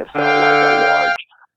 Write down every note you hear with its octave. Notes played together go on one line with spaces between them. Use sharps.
D3 F5 G5